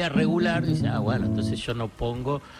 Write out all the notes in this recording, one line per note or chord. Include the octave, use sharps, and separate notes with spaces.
G#3 B3
F#3 A3
F#3 A3
B2 D#3
C#3
B2 D#3
A2 C#3
A2 C#3
G#2 B2
F#2 A2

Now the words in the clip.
a regular, dice, ah, bueno, entonces yo no pongo